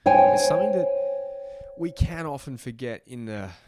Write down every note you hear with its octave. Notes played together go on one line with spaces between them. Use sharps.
C5 C#5 G5 G#5